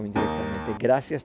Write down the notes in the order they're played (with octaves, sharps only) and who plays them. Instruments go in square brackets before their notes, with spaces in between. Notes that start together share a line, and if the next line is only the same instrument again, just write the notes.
[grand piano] D#2 D#3 A#3 D#4